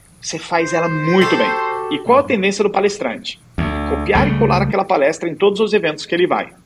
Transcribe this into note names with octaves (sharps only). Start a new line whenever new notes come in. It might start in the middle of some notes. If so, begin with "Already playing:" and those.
C5
F#4 G4 A4
D2
C#2 C#3 G3 A3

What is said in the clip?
você faz ela muito bem. E qual uhum. a tendência do palestrante? Copiar e colar aquela palestra em todos os eventos que ele vai.